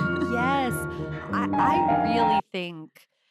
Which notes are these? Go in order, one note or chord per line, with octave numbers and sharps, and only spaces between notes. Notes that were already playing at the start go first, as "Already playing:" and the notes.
Already playing: F2 C#6 F6
F3
D#3
D#2
D#3
G2
G#5
F2 G5 A#5
D#3 F5 G#5
G5 A#5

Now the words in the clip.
yes. I, I really think